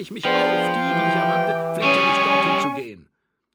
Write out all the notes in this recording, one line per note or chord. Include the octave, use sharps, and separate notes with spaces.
F3 B3 D4 G#4 G5
E3 G4
G3 C#4 G#4 G#5 C#6